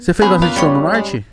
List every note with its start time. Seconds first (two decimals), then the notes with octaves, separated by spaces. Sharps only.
0.22 B3 C#4 G#4 A#4 B5
0.42 A#3 F4 B4
0.56 G3 G4 C#5
0.94 G#3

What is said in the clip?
Você fez bastante show no Norte?